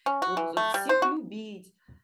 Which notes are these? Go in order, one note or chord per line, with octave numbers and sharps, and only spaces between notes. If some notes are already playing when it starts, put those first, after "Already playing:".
C#4
F#4
E3
A3
G3
C5
F#4